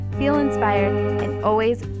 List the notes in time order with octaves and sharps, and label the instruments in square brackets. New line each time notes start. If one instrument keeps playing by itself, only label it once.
[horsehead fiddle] G#3 C4